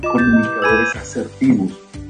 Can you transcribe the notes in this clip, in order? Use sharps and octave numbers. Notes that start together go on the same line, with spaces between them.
F4 D#5 D6 E7
G6 A6
E4 D#5
B4 G#5 B5 E6 G#6 D#7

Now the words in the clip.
comunicadores asertivos?